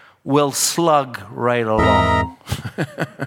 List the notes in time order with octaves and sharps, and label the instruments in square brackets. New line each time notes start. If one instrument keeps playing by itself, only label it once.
[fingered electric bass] E2 G#2 [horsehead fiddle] C4 A#5 [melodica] A#4 D#5 E5